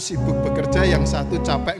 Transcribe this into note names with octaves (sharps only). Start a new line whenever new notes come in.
C#2 B2 C#4
C#2 C#3
C#2 C#3 B3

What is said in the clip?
sibuk bekerja, yang satu capek